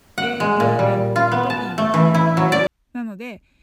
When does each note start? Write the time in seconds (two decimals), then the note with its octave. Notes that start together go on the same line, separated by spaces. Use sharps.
0.18 F#5
0.40 G#3
0.60 A#2
0.79 G3
1.16 F4
1.32 B3
1.50 A5
1.78 A3
1.94 E3
2.14 E4
2.37 F#3
2.52 D5